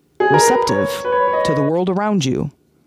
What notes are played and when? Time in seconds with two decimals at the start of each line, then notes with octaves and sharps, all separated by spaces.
0.20 G#4
0.34 A#4
0.47 B4
0.69 C#5
1.05 B4
1.12 C#5
1.28 C#5
1.33 D#5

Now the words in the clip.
receptive to the world around you